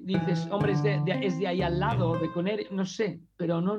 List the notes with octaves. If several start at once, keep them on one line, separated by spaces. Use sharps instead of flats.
E3
D3
C4
D2
B1
C5